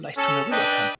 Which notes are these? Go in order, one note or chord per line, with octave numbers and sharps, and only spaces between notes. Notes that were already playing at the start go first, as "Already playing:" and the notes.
C#4 A4
D4 B4 D#5 G5